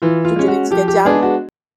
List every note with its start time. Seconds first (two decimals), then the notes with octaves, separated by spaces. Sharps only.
0.02 E3 F4
0.25 F4
0.36 G#3 C#4
0.48 F#4
0.71 F3 G4
0.88 G4
1.05 G#3 B3 D4 G#4
1.23 F#4